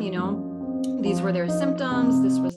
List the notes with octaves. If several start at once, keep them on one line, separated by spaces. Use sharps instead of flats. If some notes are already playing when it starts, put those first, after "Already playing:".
Already playing: F3 D#4
F#2
C4
F3
D#4
C3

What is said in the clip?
you know, these were their symptoms, this was